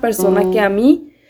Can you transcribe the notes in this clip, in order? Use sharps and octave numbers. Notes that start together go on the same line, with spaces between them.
F#3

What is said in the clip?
persona que a mí